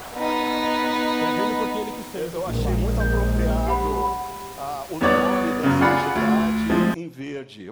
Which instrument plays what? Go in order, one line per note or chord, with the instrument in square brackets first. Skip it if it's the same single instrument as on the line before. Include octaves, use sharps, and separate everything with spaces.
[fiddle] B3 D#4
[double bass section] A#1 A#2 G#3
[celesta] G6
G4 F#5 B5
[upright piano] E2 G3 B3 C#5 D5 F#5
F#2 C#3
F4 G#4 D5 F#5 B5
D2
D2 F3 G#3 C4